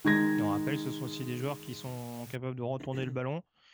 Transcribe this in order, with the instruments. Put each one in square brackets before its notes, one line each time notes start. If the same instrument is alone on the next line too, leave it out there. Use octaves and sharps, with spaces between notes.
[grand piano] D#3 G#3 G#6 A#6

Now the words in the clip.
On rappelle, ce sont aussi des joueurs qui sont capables de retourner le ballon.